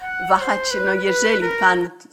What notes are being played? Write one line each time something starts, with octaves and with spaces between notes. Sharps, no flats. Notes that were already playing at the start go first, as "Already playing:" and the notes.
F#5
C#5
C5
B4
B4
A#4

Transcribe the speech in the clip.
wahać się, no jeżeli pan